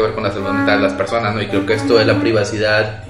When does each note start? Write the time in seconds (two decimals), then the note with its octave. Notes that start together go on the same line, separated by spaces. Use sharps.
0.38 C#4
1.52 D4
1.73 C#4
1.90 C#4
2.11 D4